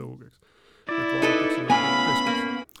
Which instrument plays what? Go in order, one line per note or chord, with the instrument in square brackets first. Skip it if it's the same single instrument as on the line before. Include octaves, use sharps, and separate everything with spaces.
[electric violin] E4 [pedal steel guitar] D5
[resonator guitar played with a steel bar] D#4 A4 B4
[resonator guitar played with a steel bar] A2 G#5 [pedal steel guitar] B3 C#4 F5 [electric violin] B5
[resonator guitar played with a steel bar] A#3